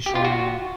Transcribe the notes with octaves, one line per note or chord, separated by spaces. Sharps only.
G4
F4
F#4